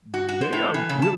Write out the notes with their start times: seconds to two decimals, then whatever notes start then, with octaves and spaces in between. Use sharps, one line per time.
0.14 F#4
0.29 F#4
0.41 C5
0.53 A2
0.74 E3
0.89 C#3
1.02 A5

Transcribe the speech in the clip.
they are really